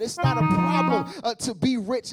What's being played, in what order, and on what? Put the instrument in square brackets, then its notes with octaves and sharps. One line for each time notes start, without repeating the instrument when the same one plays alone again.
[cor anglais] F4
[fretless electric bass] C3 [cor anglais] D#4
[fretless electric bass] D#3 [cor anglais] D#4
[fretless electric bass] F#3
[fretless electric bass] F3 [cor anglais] D#4
[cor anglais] D#4
C#4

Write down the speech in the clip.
It's not a problem problem uh, to be rich.